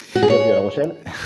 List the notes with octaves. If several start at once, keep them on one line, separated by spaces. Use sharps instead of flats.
F#4
G#4
C#5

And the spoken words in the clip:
Bienvenue à La Rochelle.